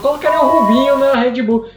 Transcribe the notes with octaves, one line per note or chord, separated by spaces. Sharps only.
D#5 E5 B5 C#6